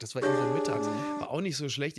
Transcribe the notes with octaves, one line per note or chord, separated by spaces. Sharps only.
D4 G4 G#4 C#5 F5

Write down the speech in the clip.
Das war irgendwo mittags. Mhm. War auch nicht so schlecht.